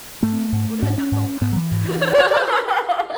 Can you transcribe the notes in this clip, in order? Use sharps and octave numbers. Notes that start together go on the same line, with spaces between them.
G#2 A3
G#2
G#2 C#4
D4
C#4
G#2
G#2 B3
F#3
E3
G#2